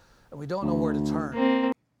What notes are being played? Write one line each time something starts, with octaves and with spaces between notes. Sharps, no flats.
D2
A#3 C4